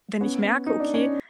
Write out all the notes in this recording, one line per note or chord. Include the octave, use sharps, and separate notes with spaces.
B3 C#4
D#4
D4
C#4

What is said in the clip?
Wenn ich merke, okay,